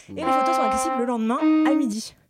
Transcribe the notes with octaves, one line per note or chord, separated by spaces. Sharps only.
C4
D#4